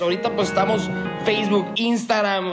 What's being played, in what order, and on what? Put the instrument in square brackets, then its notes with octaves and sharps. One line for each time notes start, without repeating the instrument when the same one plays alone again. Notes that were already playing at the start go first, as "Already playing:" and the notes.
[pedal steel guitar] G#3 [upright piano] A#3
[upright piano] D#2
[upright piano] D#2 [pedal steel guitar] F#3 F#4
[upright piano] D#2
D#2
D#2
[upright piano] F3 [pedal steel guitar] G#3 G#4
[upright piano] C#3
C#4
F3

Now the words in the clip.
ahorita pues estamos Facebook, Instagram,